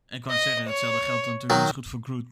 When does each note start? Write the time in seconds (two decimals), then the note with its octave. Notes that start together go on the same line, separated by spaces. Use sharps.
0.30 D#5
0.69 C#5
1.50 D#3 F#3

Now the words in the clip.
Ik wou net zeggen, hetzelfde geldt natuurlijk net zo goed voor Groot.